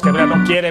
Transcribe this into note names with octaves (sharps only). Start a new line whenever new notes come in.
F#3 D6
B3 D4
F#3